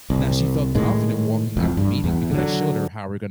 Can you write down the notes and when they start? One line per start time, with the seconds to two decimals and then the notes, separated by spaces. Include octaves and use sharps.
0.10 C2
0.75 A2 D#3 G#3
1.57 E1 F2
1.77 G2
2.04 E2
2.31 D3 F#3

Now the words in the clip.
Now she felt confident walking out the meeting because I showed her how we're going